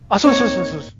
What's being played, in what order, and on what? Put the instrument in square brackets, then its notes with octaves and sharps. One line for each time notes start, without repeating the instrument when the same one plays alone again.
[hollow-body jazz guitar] A#3 C4 D#4 [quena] C#5